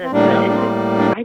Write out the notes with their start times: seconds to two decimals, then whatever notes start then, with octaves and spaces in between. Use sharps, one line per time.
0.03 C4
0.12 A2 G3 A#3 D4
0.49 D4
0.55 C4
0.98 D4